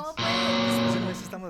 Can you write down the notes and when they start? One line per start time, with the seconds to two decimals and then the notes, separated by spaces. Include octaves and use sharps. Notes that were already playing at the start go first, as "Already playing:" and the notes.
0.19 A#2 F#3